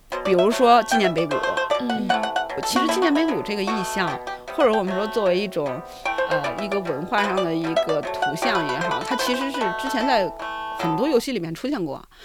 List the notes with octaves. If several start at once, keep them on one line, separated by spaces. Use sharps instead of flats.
B2 F#3 B3 C5
D5
E5
C3 F#3 A3
E3 G3 B3 G5
E5
D5
B2 A3 C5
C5
C5
A3 D5
B2
F#5
C3 E3 A3 F#5
F#5
F#5
B2 F#3
A4
F#4
D3 G3 B3 E4
F#4
E4
D3 F#3 B3
B2 A3 F#4
B2 F#3 B3 G4
G4
C3 G3 B3
F#5
G5
C3 F#3 A3
C3 F#3
C3 G3 B3
E3 A3 G5
C5
C5
E3 G3 B3 D5
E5
D5
B2 G3
B4
C3 E3 G3 B3 C5
D5
B2 G3 B3
E5
D5
C3 F#3 A3
F#5
B2 F#3 A3 G4
B4
B4
D3 A3 C5
B4
A4
B4
E3 B3 C5
B4
C5
B4
B4
B2 A3 A4
A4
E3 A3 A4
E3 A3
D3 F#3 B3 A4